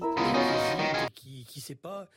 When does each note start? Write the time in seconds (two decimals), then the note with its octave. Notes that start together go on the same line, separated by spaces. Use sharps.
0.01 E4 A#4 E6
0.17 C#3 G#3 B3 F4
0.34 C#4 D#4 F4 F#4 D#5
0.54 C5
0.79 D#3 F#4 D#5
0.94 F4 G#4